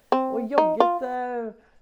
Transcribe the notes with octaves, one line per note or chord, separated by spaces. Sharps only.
C4
D#4
F4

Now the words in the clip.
Og jogget eh,